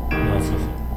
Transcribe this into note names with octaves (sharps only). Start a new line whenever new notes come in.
A2 D#3 G4 G#6 D7 E7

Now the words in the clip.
なんすかそ